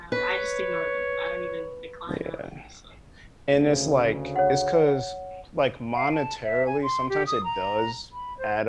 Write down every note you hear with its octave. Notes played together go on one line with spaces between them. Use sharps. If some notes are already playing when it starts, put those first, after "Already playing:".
B4 C#5
D2 C#3
C#5 F#5
F5
A5
E5
G#5
C6
G4
D#6
A#5
B5
C5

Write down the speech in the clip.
I, I just ignore them. I don't even decline yeah. them. So. And it's like it's because like monetarily, sometimes it does add